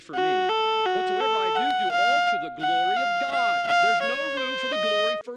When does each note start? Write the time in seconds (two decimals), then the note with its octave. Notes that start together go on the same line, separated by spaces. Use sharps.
0.15 F#4
0.49 A4
0.86 F#4
1.20 A4
1.55 F#5
1.91 F5
2.61 F#5
2.97 F5
3.31 F5
3.67 F5
4.02 C#5
4.37 C5
4.72 D#5